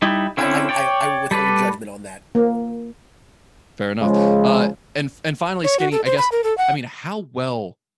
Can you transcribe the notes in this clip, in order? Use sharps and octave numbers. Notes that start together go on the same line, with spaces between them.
G3 D#4 E4
D3 C4 C#4 E4
C#5 D5 G5
G3 A4 B4 D5
A#3
C#3 F3 G#3
C#5
F#4
A4
C5
B5
A#4
A4
F#5